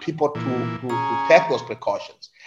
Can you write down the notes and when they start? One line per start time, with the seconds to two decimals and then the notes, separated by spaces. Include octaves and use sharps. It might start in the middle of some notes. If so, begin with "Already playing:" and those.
0.35 A#2 E3
0.90 C#4 G#4 A#5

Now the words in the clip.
people to, to, to take those precautions.